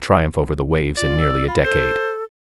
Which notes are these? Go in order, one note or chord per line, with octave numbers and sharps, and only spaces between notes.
F4 D5
E6
F4 B5
A4 C5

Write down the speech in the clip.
triumph over the Waves in nearly a decade.